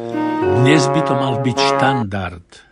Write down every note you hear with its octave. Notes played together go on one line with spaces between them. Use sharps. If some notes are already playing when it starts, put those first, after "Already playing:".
Already playing: A#2
D#4
C#3 F#4
C#3 G#4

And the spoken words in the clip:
Dnes by to mal byť štandard,